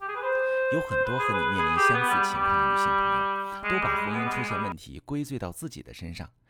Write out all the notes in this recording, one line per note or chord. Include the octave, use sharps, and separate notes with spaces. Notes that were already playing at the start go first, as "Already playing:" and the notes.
G4
G#4
B4
C5
C5
B4
G#4
B4
G#4
G4
B3
G3
G3
G#3
G3
G#3
G#3
B3
G3
G#3
G3